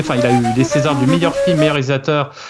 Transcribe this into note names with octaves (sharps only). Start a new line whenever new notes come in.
D#4
D5
G5
F#5
E4
D5
C#4
C4
C#4
C#5
D#5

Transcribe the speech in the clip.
Enfin, il a eu des Césars du meilleur film, meilleur réalisateur